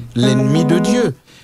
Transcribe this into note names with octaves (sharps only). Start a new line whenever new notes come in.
G#3
G#3
B3
G#3
B3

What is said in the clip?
l'ennemi de Dieu?